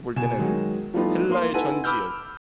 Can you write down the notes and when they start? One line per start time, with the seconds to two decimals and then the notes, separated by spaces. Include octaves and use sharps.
0.16 B2 G#5 E7
0.39 D#3 F#3 G#3
0.94 F3 G3 A3 B3 D#4 F4
1.30 A#3 C6
1.54 D#4 A4 B4 F#5 G#5 D#7
1.84 B5 D6 E6 F6 G6